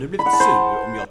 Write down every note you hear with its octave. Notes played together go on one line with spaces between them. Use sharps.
B5
F#5
A5
C5